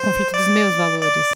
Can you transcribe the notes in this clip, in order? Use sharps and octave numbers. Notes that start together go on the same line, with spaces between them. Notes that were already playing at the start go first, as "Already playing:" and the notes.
Already playing: C5
D5
D5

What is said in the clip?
conflito dos meus valores,